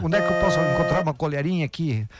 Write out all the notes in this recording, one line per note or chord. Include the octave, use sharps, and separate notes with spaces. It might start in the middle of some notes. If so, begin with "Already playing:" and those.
F3 D#5